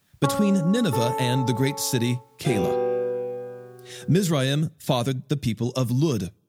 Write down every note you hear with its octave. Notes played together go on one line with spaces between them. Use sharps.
C#4
A4
B2 G3 F5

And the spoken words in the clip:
between Nineveh and the great city Calah. Mizraim fathered the people of Lud,